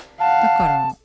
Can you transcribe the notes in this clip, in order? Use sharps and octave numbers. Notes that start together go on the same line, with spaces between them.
F5 F#5 A5